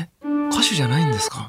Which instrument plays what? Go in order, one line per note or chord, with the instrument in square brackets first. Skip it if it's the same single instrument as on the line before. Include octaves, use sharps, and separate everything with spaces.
[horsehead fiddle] D4
A4